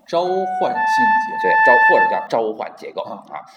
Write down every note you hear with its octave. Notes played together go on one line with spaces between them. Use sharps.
F#5
A5
A5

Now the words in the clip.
召唤性结构。对，召或者叫召唤结构啊啊。